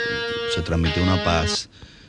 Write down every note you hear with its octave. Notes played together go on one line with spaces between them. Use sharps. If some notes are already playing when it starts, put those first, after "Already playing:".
Already playing: A#3
G#3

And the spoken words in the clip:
se transmitió una paz